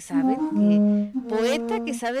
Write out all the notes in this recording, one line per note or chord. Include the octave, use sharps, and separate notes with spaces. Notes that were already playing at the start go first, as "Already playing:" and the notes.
C#4
C4
D#4
G#3
C4
A#3